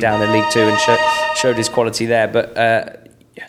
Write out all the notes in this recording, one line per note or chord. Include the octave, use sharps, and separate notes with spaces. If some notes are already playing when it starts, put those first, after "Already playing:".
D#5 A#5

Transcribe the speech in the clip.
down in League Two and show, showed his quality there. But uh,